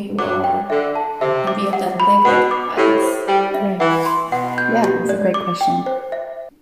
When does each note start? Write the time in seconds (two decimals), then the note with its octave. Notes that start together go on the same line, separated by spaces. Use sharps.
0.19 F#3 D6
0.44 G5
0.70 D3 E5
0.95 A5
1.21 C3 E5
1.47 D6
1.73 F#5
2.00 B5
2.25 B2 F#5
2.51 D6
2.77 A2 G4
3.02 C5
3.28 G3 G5
3.54 E5
3.80 E3 F#5
4.06 C6
4.31 B2 F#5
4.58 G6
4.84 G4
5.09 D5
5.34 D6
5.61 G5
5.86 C5
6.12 E5